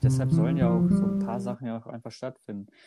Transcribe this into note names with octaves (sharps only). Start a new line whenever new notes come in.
C3
E3
F3
G3